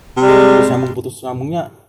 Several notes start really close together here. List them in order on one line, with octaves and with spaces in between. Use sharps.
C3 G3 G#3